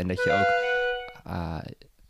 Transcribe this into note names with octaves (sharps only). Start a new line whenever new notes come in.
B4
F5
F#5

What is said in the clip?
En dat je ook eh,